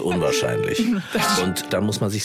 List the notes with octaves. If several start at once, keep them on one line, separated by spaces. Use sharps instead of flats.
A4
D2 D3 G#3 C4 D4 F5 F#5 A5